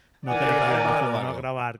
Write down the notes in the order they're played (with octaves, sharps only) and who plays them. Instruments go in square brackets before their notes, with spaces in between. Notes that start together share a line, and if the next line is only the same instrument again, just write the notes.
[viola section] A#4 D5 [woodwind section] F#5 G#5